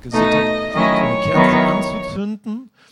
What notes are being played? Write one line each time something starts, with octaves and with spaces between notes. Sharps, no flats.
B2 A3 D#4 D#5
D#3 F#3 A3 C#4 E4 D#5
C#5
D#3 F#3 B3 E4